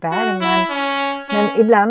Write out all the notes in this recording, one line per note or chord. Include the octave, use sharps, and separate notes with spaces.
F#4
E4
C#4
C#4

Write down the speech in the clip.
perm men men ibland